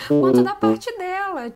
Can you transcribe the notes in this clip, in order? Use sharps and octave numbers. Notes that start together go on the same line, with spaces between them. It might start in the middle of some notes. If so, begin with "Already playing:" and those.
D3
C3
B2
A2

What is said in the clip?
quanto da parte dela.